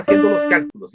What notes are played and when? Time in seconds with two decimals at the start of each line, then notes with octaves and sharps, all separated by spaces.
0.08 D4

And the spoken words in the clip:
haciendo los cálculos,